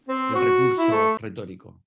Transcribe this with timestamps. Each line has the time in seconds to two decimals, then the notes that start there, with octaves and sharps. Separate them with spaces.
0.09 C4
0.35 F#4
0.77 E4
0.91 A3